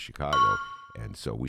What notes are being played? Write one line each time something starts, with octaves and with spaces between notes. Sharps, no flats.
C#6 F6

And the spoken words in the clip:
Chicago. And so we